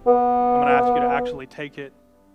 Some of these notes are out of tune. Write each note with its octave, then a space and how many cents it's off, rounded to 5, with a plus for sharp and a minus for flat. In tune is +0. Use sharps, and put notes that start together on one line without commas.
B3 -15